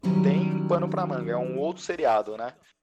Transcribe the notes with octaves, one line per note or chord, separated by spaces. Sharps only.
D#3 F#3 G3 C#4 E4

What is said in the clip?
tem pano para manga, é um outro seriado, né?